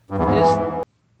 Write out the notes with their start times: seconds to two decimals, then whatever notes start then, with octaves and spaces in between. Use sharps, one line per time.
0.10 G2
0.18 E2
0.26 G#2
0.34 E3